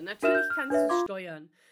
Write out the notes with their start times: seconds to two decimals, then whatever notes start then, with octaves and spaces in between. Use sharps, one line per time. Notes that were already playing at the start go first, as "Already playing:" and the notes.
0.23 D4 F#4 A#4 E5 F6 E7
0.35 G6
0.50 F6
0.70 D4 B4 C#5 E5
0.89 F4 F5 C6 D6 G#6